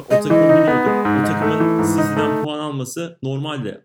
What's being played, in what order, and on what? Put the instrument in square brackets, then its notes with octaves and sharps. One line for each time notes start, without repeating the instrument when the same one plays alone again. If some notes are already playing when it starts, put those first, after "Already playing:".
[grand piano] G#3 [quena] D#5
[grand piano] E3 [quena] D#5
[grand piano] D#4
B3
G#3
G#2
D#4
A3
E3
G#2
D#4
A3